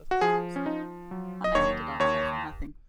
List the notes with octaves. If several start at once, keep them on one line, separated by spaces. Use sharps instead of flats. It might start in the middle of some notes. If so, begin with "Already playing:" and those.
F#4
F3 G#4
C#4
F3 D#4
F#3
D#5
D#2 C#5
D#2 C#5